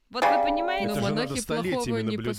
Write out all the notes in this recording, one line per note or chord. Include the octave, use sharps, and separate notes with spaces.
C#3 G3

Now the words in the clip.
Вот вы понимаете? Это Но же надо монахи плохого не наблюдать.